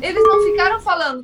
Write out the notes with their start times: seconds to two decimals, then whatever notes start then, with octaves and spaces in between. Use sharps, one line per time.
0.17 A4
0.25 D6
0.33 G#4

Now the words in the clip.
Eles não ficaram falando,